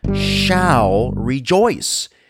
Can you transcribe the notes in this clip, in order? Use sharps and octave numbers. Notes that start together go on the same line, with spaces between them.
G1 G3